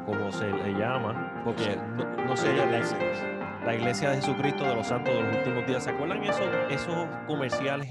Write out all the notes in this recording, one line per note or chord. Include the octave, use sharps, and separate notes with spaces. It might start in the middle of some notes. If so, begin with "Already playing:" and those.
Already playing: G2 F3 C4
G2 A#4
F3 C4
G2 G4
F3 C4
G2 A#4
F3 C4
A#2
F3 A#3 D4
A#2
F3 A#3 D4
A#2 G4
G4
F3 A#3 D4
F4
A#2 G4
F3 A#3 D4
G2 C5
G3 D4
G2
G3 D4
G2 F5
G3 D4
G2 G5
G3 D4 G5
F2 F5
D3 A#3
F2 C5
A#4
D3 A#3
C5
F2 A#4
D3 A#3
F2 G4
D3 A#3
A#2 D5
C5
A#4
F3 A#3 D4 C5
A#2
F3 A#3 D4
A#2
F3 A#3 D4
A#2 D5